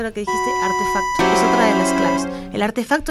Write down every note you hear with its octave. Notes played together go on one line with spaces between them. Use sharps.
F#4 B5
F#3 C#4 E4 G4 C5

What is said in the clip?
ahora que dijiste, artefacto, es otra de las claves. El artefacto